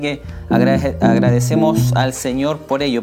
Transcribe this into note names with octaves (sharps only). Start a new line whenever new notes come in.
E2
C3 G3 B3 E4
E2
C3 G3 B3 E4
B2
A3 E4
B2